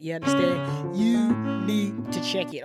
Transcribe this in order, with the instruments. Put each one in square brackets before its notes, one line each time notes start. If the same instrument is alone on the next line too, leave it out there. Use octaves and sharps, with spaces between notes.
[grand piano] C#3 [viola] C#4
[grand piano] B2
C#3
D3
F3
F3
G#3
A2
[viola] C#4
[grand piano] A2
[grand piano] B2 [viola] D4